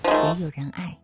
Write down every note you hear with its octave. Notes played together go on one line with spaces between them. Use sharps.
D#3 F3 G#3 A3